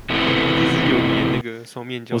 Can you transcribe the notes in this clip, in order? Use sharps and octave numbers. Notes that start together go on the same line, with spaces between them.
C3 E3 A3 B3